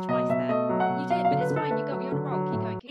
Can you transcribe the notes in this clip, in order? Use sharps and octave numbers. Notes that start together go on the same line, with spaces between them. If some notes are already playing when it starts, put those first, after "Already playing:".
Already playing: F#3
B2 D#5
B2 E5
A3 D#5
F#3
F#5
B2
F#3 F5
F5
D3
B4
D3
A4
A3 B4
F#3
D3
F#3
A2